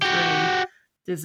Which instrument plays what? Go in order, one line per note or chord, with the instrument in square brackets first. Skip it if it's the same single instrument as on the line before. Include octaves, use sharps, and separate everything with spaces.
[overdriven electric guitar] F#4 G4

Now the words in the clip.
three, there's